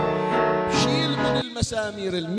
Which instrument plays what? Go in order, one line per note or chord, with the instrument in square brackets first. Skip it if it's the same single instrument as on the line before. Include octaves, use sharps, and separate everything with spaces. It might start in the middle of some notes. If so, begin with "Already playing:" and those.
Already playing: [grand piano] D#3 F#3 A3 A5
D#3 F#3 A3
C#3 G#3 B3
C#3 G#3 B3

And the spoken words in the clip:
شيل من المسامير